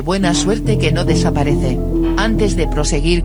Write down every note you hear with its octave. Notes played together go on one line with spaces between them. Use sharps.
D3
F1
F2
F3
E3
G#1